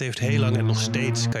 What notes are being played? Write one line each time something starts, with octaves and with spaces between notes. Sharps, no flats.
A2
A#2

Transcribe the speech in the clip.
heeft heel lang en nog steeds kan